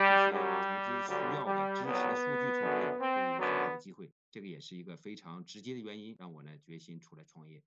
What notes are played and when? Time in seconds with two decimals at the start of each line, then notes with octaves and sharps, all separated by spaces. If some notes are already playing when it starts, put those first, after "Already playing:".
Already playing: G3
0.31 F#2 F#3 G3
1.07 D2 D3 F#3 G3
1.46 G3
1.85 C2 B2 F#3 B3
2.61 F#2 D3 F#3
3.00 C4
3.38 F#2 D3 F#3 B3